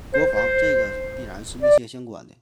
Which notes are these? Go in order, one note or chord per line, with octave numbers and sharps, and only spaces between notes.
C5
C5
D5